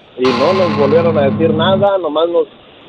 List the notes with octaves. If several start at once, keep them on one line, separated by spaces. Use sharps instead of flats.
D2 G#2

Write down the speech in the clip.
y no nos volvieron a decir nada, nomás nos